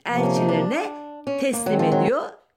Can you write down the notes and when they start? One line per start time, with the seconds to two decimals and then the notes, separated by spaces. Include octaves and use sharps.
0.10 C3 F3 A#3
0.23 C#4
0.37 D#4
0.49 D4
1.27 C#4
1.53 A#3
1.66 D#3 F#3 G#3 C4
1.79 F3
1.92 F#3